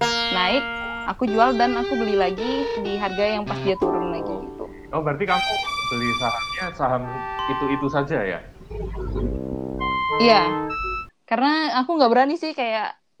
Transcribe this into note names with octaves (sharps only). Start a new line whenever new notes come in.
A#3
G4
A4 A#4
F#4
C3
D4 E4 F#4 G4 A4
G5
D6
G4 A5
C6
C2
C6
D#3 D#4 A4
E6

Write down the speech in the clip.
naik, aku jual dan aku beli lagi di harga yang pas dia turun lagi oh. gitu. Oh, berarti kamu beli sahamnya saham itu-itu saja ya? Iya. Karena aku nggak berani sih kayak